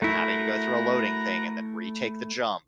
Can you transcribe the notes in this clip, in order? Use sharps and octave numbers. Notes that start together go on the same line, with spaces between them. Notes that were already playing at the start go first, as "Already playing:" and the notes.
A3 E4 F#4 A#4 A#5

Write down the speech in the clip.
and having to go through a loading thing and then retake the jump